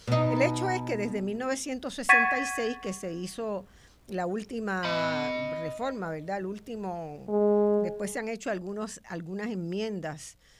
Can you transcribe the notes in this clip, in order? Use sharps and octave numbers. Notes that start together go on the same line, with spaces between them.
B2 D#4
F#5 C#6 G#6 A6 B6 D#7
D#5 B5
G#3